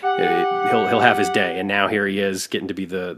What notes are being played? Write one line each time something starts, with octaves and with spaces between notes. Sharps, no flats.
G4 F#5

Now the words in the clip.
it, he'll he'll have his day, and now here he is getting to be the